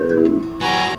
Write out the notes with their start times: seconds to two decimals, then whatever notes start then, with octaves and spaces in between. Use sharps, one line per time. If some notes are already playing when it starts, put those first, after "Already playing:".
0.17 E4
0.61 F#3 F#4 G4 B4 G#5 A#5